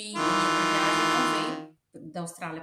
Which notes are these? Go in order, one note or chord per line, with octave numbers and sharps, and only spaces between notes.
D#3 E3 F4